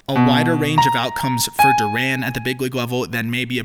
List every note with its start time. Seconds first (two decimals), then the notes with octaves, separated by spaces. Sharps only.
0.15 B2
0.78 A#5
1.59 G#5